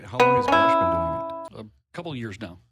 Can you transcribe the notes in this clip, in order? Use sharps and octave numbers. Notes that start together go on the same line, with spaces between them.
B3
C#4 E4